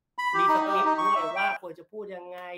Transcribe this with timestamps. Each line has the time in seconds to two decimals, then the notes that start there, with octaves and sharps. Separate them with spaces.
0.18 B5
0.34 G4
0.48 D#4
0.68 G4
0.85 D#4
0.98 C#6
1.15 E5
1.36 G5